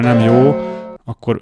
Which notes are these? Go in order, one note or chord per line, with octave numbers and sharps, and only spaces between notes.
D3
C4
A3
F#3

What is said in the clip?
nem jó, akkor